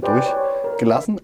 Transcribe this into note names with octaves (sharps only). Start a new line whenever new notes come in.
G4 B4 C5 D5 G5 G#5
B4 C#5
A#4
E5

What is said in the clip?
durchgelassen.